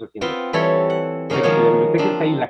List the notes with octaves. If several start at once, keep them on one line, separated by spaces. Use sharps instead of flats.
B3 C4 F4 G5
E3 G3 C4 A4 C#5
F#5
C#3 A#3 C#4 D#4 F#4
D#3 F3 G#3 D#4 F#4 C#5
F3 C4 D4